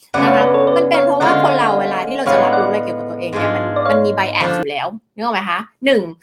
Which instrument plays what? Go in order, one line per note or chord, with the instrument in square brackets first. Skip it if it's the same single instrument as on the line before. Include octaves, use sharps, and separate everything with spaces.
[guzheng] F#2 C#3 F#3 B3 D4 [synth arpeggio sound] D5 F#5
[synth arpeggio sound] C#5 F5
B4 D5
A4 C#5
B4 D5
C#5 F5
[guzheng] D3 G#3 C#4 F4 [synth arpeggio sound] D5 F#5
[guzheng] A2 G#3 B3 D4 F4 [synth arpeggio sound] C#5 F5
[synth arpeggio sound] D5 F#5
[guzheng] G#2 G#3 D4 F4
[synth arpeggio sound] D5
C#5 F5
[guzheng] F3 A3 D4